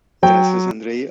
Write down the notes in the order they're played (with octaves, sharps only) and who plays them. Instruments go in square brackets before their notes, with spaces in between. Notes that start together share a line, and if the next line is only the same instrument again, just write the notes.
[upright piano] F#3 G5